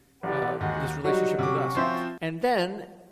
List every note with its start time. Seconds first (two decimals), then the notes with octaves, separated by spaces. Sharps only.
0.23 A1 G4 B4 D5 F#5
0.61 D#2 G#3 F#4 F#5
1.04 F#3 G3 D#4 F#4
1.39 C3 C#4 F#4 C#6 D6
1.75 F3 C4 F4 C5 E5